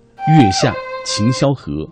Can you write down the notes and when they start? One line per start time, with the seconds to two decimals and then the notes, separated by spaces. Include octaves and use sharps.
0.20 G5
0.64 C5
1.07 C5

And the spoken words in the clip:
月下秦萧何，